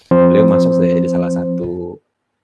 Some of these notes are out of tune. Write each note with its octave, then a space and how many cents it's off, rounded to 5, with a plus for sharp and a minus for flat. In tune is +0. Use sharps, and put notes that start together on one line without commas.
F3 +0 C4 +0 C5 +0